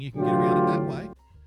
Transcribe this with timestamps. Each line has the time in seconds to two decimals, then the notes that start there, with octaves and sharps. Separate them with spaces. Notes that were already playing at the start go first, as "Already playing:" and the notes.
0.17 A2 D3 E3 F#3 F4 G4